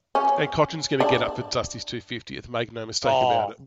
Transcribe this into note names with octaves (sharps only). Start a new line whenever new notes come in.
C#4
D4